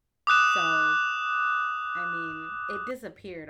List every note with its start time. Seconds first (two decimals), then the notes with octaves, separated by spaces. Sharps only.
0.27 D6 D#6 F#6 E7